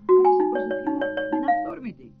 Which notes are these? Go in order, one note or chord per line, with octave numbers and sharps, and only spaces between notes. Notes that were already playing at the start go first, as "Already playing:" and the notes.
F#4
G#5
D#4
C#5
C#5
D#4
C#5
C#5
D#4
F5